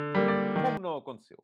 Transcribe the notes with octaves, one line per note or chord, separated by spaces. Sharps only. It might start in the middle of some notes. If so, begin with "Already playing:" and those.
Already playing: D3
G3 A#3
D5
D#3